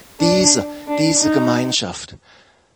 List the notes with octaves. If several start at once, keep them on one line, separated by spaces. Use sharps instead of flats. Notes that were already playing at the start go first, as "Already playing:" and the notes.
D4
D4
D#4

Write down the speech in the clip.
Diese, diese Gemeinschaft.